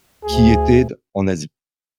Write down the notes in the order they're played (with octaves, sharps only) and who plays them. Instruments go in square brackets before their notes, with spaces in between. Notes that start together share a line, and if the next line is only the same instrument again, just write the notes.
[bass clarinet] D2 [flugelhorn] G#4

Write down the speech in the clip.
qui était en Asie.